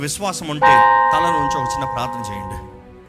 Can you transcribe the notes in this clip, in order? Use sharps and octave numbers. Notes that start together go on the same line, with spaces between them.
C5 G#5 A#5 C6 G6 A#6